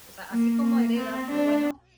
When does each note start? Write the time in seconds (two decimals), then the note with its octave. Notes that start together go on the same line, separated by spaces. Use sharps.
0.31 A#3
0.64 A#3
0.97 C4
1.31 D4